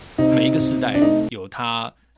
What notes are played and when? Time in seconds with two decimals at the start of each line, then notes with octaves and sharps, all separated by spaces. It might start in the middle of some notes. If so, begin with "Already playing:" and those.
0.18 C3 D#4
0.60 C3
0.94 D4
1.02 A3 D#4